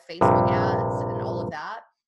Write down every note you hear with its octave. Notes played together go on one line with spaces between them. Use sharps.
A#1 G2 C3